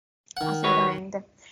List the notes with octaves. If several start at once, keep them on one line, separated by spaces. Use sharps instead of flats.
D#3 F#5
F#4 B4 C#5